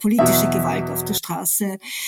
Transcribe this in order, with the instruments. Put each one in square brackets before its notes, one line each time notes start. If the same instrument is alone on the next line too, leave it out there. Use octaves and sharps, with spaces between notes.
[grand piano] E2 B2 F#3 E5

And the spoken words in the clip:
politische Gewalt auf der Straße,